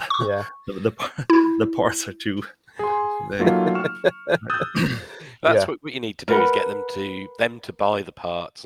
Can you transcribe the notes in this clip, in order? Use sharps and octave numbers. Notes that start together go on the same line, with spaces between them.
C#6
E4
G#4 C6
F#3 A3 A#3 D#4 F4
C#6 F6 E7
D#6 E6 F#6 G6 A6
A#4 B4 F#5 B5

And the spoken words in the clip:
yeah, the, the the parts are too. They That's Yeah. what, what you need to do is get them to them to buy the parts